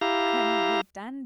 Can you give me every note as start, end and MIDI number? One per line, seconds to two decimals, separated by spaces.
0.01 0.81 64
0.01 0.81 67
0.01 0.81 77
0.01 0.81 82